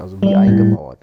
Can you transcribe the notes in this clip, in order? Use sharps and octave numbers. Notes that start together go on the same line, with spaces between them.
G3
A2